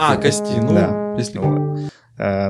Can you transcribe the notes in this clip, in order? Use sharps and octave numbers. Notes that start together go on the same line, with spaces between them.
G#3
D3 G4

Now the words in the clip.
А, кости, ну, да. если... Э,